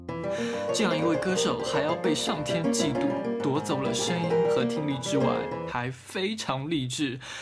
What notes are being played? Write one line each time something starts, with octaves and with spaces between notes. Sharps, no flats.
E3
G3
A#3
G2
F3 A#4 C#5
G#4 C5
A#3
G#4 C5
G2 G4 A#4
G2 G#4 C5
F3
G4 A#4
A#3
G2 G4 A#4
C5
G2 A#4 C#5
F3 G#4 C5
A#3 G4 A#4
G2
F4 G#4
G2
G3 E4 G4
A#3 C#4 F4
G#2 C4 E4
G#2 C#4 F4
G3
A#3
G#2
G#2
G3
A#3 E4 G4
G#2 G4
F4 G#4
G#2
C5
E3 G4 A#4
G3
A#3
F2
E3
G3
A#4
A#3 G#4 C5
F2
E3